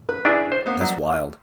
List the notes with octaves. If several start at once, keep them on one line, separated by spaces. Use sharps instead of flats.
B4
D4 E4 G#4
C5
A#3 B3
F#3 G3